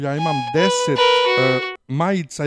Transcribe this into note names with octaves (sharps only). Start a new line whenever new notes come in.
G#5
B4
A#4 B4
F#4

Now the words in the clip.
ja imam deset uh, majica